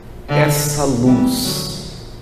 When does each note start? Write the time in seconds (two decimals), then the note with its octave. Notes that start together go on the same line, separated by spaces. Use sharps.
0.29 D3
1.05 E3 G3
1.44 D3 F#3